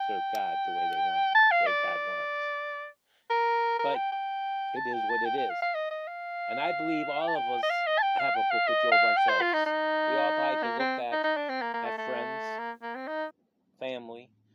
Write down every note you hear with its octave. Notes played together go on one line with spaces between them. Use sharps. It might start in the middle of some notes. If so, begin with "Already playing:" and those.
Already playing: G5
A5
F5
D5
A#4
A#4
G5
G5
A5
G5
A5
G5
G5
F5
F5
D#5
D#5
F5
G5
A5
G5
D#5
F5
D#5
A5
G5
F5
G5
F5
D#5
F5
G5
C5
F4
D#4
D#4
A#3
C4
D#4
D#4
D4
C4
A#3
A#3
A3
A3
A#3
A#3
C4
D#4